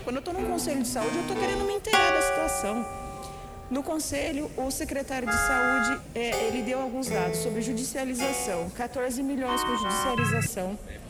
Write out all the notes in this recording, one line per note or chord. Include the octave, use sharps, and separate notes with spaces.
F2 B2 A4 C5 G5
D#3 F4 C5
A2 G4 A4 B4
G4 C#5 F#5
G#4 F5
G4 G#4 C5 D5 F#5
E2 A3
B3 F4 F#4 F5 G#5
D#4 F#4 C6
G3 F#4
G#2 C#3 E3 E6